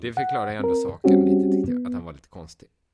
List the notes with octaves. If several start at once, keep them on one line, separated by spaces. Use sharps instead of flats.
F#5
C4 A#4
G3 C4 C#4 F#4 G4
B3